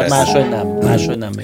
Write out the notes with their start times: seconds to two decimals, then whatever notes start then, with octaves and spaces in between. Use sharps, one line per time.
0.16 A5
0.27 G#3 F#5 G#5
0.44 G#3
0.60 G#3
0.76 G#3
0.91 E3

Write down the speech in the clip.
Mert máshogy nem. Máshogy nem.